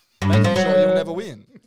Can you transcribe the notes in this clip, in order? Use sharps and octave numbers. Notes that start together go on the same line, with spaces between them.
G2
A2
F3
F#3